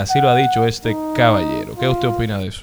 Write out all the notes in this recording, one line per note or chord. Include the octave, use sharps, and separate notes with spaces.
F#5
D#4
F4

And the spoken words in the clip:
Así lo ha dicho este caballero. ¿Qué usted opina de eso?